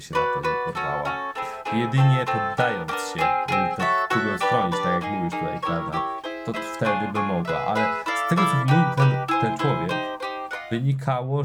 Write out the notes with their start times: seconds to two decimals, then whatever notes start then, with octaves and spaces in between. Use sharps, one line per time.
0.13 F#4 B4 D5
0.43 F#4 B4 D5
0.75 C#4 F#4 A4
1.05 C#4 F#4 A4
1.35 A3 C4 E4 G#4
1.65 A3 C4 E4 G#4
1.96 A3 C4 F4 A4
2.26 A3 C4 F4 A4
2.58 B3 D4 G4 A#4
2.88 B3 D4 G4 A#4
3.18 C4 F4 G#4
3.48 C4 F4 G#4
3.80 F#4 A4 C#5 E5
4.10 F#4 A4 C#5 E5
4.40 D4 G4 B4 D5
4.72 D4 G4 B4 D5
5.01 A#3 D#4 G#4
5.32 A#3 D#4 G#4
5.62 E4 G4 A#4 C#5
5.93 E4 G4 A#4 C#5
6.24 E4 G#4 C5 E5
6.54 E4 G#4 C5 E5
6.85 D4 F4 G#4 C#5
7.15 D4 F4 G#4 C#5
7.45 G#4 B4 E5
7.75 G#4 B4 E5
8.06 E4 A4 D5 F5
8.36 E4 A4 D5 F5
8.68 D#4 G4 B4
8.97 D#4 G4 B4
9.28 E4 G#4 C5
9.59 E4 G#4 C5
9.89 D#4 G4 C5
10.20 D#4 G4 C5
10.51 F4 A#4 D#5 F#5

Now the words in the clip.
się na to nie porwała. Jedynie poddając się, y, tak próbując chronić, tak jak mówisz tutaj, Kardan, to, to wtedy by mogła. Ale z tego, co mówił ten, ten człowiek, wynikało,